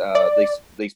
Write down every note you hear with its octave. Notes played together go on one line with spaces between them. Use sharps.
D5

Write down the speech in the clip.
uh, these these